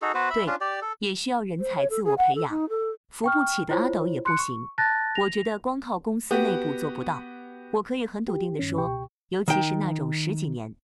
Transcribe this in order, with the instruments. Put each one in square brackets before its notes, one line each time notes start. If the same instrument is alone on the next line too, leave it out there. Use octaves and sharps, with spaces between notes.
[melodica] D#4 F#4 G#4 A4
B3 F#4 B4 C5
E5 B5
C#4 D4 F4
G4 D5
A4
[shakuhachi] C5
C#5
A4
G#4
F#5
A4
D#4
A4
[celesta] G5 C#6 F6
E4 F4 C5 C#5
C6 F#6 C#7
C#6
A5 F#6 A6 A#6
A#6 F7
[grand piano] B3 F#4 G4
[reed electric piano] G4
G2 D#3 C#4
C#2 B2 G4 G5 C#6
[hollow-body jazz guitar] D#3 G5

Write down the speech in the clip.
对，也需要人才自我培养。扶不起的阿斗也不行。我觉得光靠公司内部做不到。我可以很笃定的说，尤其是那种十几年、